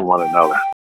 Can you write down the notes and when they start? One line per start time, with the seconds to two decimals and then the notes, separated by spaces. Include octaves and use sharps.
0.19 G5
0.41 G5